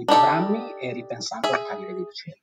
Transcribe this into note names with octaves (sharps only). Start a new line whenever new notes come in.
D4 D#4 G4 A4
G#4 E5